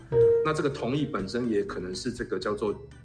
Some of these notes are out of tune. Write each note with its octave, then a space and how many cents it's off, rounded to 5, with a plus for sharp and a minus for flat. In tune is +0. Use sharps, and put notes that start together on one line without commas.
A#4 -10